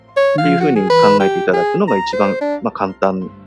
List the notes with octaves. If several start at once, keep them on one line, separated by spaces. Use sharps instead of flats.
C#5
F5
F#4
G#4
B4
G4
G#4
A#5
C5
D4